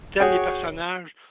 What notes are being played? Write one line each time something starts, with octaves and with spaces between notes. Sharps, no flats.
F#4 G#4 C#5 G5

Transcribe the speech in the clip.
Thème et personnages,